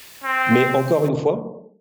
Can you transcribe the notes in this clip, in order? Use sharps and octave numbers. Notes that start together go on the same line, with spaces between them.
C4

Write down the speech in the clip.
Mais encore une fois,